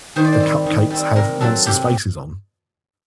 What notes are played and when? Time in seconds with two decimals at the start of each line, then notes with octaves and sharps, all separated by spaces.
0.16 D#3 C5
0.25 D5
0.32 C5
0.40 G3 C4
0.66 D#3
0.91 G3 C4
1.16 C3 A#4
1.41 F#3 C4 A4
1.66 C3 G4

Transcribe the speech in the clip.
the cupcakes have monsters' faces on.